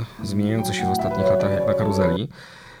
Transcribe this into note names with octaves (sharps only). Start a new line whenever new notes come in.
A2
F#3
G5
A2 F#5
E5
F#3 B4
C#5
C#3 D5
C#5
F#3
A4
C#5
C#3 B4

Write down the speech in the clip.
zmieniający się w ostatnich latach jak na karuzeli,